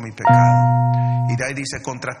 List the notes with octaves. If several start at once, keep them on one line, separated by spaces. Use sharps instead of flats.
B2 F5 A#5